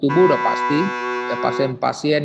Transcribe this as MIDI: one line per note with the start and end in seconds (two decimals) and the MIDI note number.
0.10 1.69 47
0.10 0.81 83
0.99 1.80 66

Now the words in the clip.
tubuh udah pasti, ya pasien-pasien